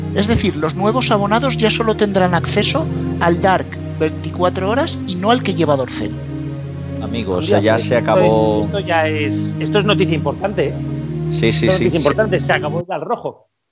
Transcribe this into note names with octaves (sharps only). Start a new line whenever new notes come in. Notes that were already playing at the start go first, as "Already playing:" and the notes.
Already playing: F#2 D#3 G#4
F#4
D#2 C#3 F4
D#2 D#3
F2 C3 D#3 F#4
F4
F2 C3 D#3 F4
F#2 D#3 D#4
F#2 C#3 C4
G#2 D#3 C4
D#2 D#4
C#3
F2 C#3 C#4
G#2 D#3 D#4
F2 D#3
G#2 D#3 D#4
F#2 D#3 D#4
D#2 C#3
D#2 D#3 F4
D#2 C#3 F#4
G#2 D#3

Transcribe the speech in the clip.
Es decir, los nuevos abonados ya solo tendrán acceso al Dark 24 horas y no al que lleva Dorcel. Amigos, ya se acabó. Esto, ya es, esto es noticia importante. ¿eh? Sí, sí, esto sí. Noticia importante, se acabó el rojo